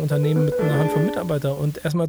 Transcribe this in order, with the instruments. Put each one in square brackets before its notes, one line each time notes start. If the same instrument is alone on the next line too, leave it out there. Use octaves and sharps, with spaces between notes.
[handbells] B4
A4
B3 B4
B4
[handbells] A3 A4 [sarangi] D4
[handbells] F4
G#4
G#4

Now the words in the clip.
Unternehmen mit einer Handvoll Mitarbeiter und erstmal